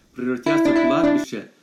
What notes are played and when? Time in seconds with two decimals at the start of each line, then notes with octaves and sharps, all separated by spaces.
0.46 E4
0.65 D4
0.76 E4
1.03 D4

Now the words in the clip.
превратятся в кладбище